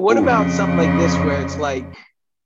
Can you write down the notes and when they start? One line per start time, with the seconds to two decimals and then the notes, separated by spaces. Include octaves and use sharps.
0.20 F2 C#3